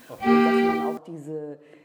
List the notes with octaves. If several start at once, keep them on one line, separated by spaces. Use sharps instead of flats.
A#3 G4